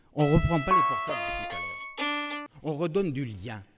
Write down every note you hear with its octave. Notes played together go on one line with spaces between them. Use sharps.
E5
C#6
F4 D#5
C#6
D4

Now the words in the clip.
On ne reprend pas les portables de tout à l'heure. On redonne du lien.